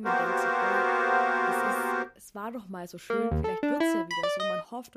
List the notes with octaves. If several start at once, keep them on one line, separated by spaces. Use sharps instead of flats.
A#3 B3 F#4 G4 A#4 C5
A#3
D#2
A4
D4
E4
B5
D5
D#5